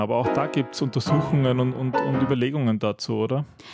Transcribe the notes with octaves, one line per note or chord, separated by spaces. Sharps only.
C4 D#4 E4 F#4 A#4 G#5
G#1 C#2 C#3 E3 E5 C6
C#4 A4 B4 A5 A#5
F2 C#3 G#3 C4